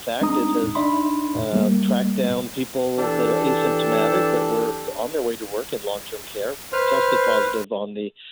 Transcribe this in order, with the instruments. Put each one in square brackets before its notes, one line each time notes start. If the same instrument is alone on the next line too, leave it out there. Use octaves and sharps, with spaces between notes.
[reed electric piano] G#3 C4 D4 D#4 A#5 D#6
D4 D#4 D5 E5 B5 C6
G3 A3 A#3
[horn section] E3 D4 G4 A4
[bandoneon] B4 F6 [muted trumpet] C5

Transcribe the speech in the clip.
fact, it has uh, tracked down people that are asymptomatic that were on their way to work in long-term care, tested positive on the